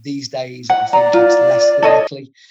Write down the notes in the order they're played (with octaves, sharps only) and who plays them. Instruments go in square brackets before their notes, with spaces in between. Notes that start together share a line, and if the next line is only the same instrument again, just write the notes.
[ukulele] F#5
[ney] D5 [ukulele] A#5
[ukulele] F4
A4 C#5 D#5